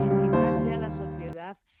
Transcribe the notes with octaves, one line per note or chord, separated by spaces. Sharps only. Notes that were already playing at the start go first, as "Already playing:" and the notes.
Already playing: C#2 C#3 G3
G3
D#2 C5
D#2